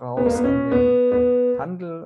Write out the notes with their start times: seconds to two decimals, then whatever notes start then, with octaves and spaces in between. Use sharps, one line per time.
0.17 B3
0.26 A#3
0.35 B3
0.44 C#4
0.72 B3
1.12 B3